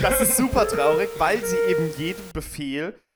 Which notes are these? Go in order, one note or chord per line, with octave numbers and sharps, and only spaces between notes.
C5
G#4
A4
A#4
A#4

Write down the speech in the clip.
Das ist super traurig, weil sie eben jedem Befehl